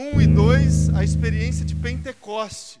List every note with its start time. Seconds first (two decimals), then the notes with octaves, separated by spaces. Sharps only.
0.13 D#2 G#2